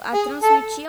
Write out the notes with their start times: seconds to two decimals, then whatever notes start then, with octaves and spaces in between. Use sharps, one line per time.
0.14 G#4
0.43 A4